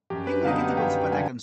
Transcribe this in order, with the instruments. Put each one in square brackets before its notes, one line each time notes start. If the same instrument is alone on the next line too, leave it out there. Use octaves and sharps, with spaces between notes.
[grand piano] F#2 [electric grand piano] G4
[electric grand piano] B4
[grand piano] D3 G3 B3 D#4 [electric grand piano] F5
[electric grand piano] F#5
[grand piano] F#2 [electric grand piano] G5
[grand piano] D3 G3 [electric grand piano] G#5